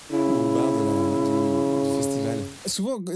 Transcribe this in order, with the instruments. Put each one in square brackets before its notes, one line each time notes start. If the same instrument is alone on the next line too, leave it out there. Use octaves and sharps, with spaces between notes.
[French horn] C#3 [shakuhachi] E4